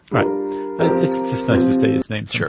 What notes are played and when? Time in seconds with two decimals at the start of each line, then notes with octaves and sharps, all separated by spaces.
0.11 G3 D4 F4 A#4
0.80 F3 C4 G4 A#4
1.49 C3 F3 C4 F4